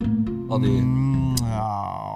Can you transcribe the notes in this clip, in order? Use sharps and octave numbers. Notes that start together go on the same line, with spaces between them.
A2 A#3
F4
C#2 D#4
B1 E2
D1 C4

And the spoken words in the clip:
Av de, Mm, ja